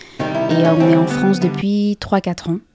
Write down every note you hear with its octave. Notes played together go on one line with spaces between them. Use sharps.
C3 D#3 G3 D#4
E4
D#4
C#4
D3 G3 C4
B3
D3 G3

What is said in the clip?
Et on est en France depuis 3-4 ans.